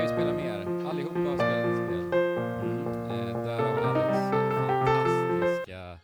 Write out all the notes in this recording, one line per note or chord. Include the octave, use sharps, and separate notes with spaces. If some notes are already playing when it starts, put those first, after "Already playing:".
Already playing: A#2 D#5
F3
F3
F3
F3
F3
A#2 D5
F3
F3
F3 C5
A#2
F3
A#2
A#2
A#2
C3 A4
A#4
C3
D#4
G3
G4
C3 A4
A4
C3
G4
C3
A4
F3 A4
F3
C5